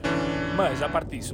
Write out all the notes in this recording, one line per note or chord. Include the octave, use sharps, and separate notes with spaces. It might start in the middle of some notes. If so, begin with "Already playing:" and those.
D3 E3 C#4 D4